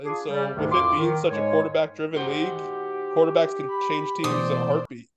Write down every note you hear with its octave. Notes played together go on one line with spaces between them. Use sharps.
D4 F4 G#4
C#3 G3
D2 G#2 C3 D#3
F2 A2 F4 C6 D6
D#3
G#2 G#3 C#5
D#4 F#4 G4 C5
B5
B2 E3 A3 C5 D5 D#6